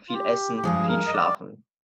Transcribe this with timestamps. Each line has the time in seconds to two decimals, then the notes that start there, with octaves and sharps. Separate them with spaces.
0.09 F4
0.13 G4
0.56 G4
0.63 G2 F3 G#3 G#4
0.89 A#4
1.07 D#5
1.14 D5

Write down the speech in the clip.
Viel Essen, viel Schlafen.